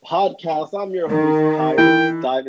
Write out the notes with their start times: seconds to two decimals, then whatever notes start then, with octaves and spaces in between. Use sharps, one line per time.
1.10 D#3 A#4
1.78 E3 G5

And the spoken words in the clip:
podcast. I'm your host, Ky, ready to dive